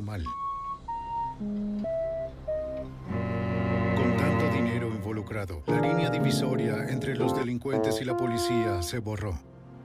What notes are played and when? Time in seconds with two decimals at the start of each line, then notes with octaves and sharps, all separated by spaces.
0.26 C#6
0.88 A#5
1.40 G#3
1.84 E5
2.47 D#5
3.06 F#2 A#2
5.68 D3 E3 D4 G#4 A#4
5.84 F5
6.03 B2
6.20 C#3 A3
7.19 C4 F4 G4 A4
7.73 A2
8.10 F4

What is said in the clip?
mal. Con tanto dinero involucrado, la línea divisoria entre los delincuentes y la policía se borró.